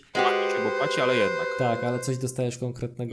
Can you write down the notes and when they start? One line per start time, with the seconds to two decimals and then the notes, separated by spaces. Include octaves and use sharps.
0.15 G#3 F#4 G4 B4 C5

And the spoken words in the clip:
Płaci się, bo płaci, ale jednak. Tak, ale coś dostajesz konkretnego.